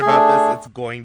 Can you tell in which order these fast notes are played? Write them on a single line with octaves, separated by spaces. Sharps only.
G#4 A3 D4